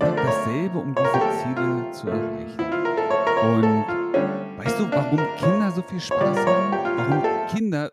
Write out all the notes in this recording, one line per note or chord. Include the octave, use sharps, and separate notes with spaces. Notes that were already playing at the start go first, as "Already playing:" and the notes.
D3 F3 A3 D5
A#4
C#5
C#5
A#4
G4
A4
F4
A#2 A3
E4
F4
A#4
A4
C#5
A#4
C#5
A4
F4
D3 G3 C#4
A#3
D4
A#4
C#5
C#5
A#2 G3 D5
A#4
C#5
G4
F4
F4
G4
A4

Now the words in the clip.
Tag dasselbe, um diese Ziele zu erreichen. Und weißt du, warum Kinder so viel Spaß haben? Warum Kinder